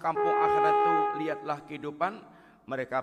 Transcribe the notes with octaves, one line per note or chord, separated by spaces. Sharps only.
G#4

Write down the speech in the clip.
kampung akhirat itu lihatlah kehidupan mereka